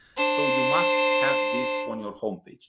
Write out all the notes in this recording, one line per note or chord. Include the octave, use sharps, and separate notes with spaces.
D4 C5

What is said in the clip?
So you must have this on your homepage.